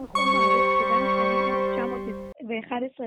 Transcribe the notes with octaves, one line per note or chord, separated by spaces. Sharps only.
G3 C5 C#6